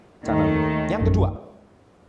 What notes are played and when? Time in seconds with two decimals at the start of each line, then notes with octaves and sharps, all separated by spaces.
0.25 D#2 D#3 A3
1.00 A#1 F#2